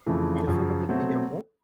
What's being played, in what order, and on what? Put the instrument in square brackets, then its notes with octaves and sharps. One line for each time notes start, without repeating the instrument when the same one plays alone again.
[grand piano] F2 C#3 E3 A3
F#2 C#3 F3
B2 F#3 A3 C4